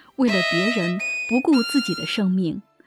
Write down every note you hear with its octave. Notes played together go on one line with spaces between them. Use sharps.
D#5 E5
D#7
F6